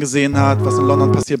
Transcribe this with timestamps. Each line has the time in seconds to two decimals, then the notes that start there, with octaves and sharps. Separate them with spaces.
0.33 G#2
0.58 F#4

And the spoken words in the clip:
gesehen hat, was in London passiert,